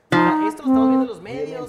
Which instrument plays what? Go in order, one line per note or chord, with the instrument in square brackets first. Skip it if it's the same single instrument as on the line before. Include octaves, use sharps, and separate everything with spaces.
[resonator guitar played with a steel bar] F3 [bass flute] D#4
[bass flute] C4